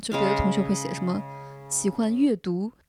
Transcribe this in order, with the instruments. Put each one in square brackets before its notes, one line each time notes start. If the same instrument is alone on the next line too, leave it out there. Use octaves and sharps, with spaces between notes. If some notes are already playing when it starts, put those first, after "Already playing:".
[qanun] C#3 G#3 F5